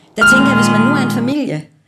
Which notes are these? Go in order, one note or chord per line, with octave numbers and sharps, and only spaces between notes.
A#2 D#3 G#3 F6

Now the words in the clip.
der tænker jeg, hvis man nu er en familie,